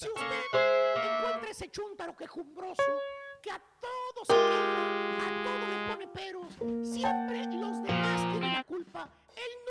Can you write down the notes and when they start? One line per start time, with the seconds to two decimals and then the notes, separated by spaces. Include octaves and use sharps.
0.16 A#3 C#4 A4 C#6
0.53 G#3 G#4 C5 E5
0.96 A3 A#3
2.79 C#5
4.29 G#3 F4 G4 A#4
6.61 A#3 A#4
7.04 F#5 G5 A5
7.89 A#2 F3
8.43 C4